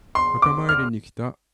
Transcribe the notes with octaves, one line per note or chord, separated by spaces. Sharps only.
C6
D6
F6